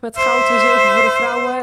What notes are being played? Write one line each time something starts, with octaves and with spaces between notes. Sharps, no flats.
C5 E5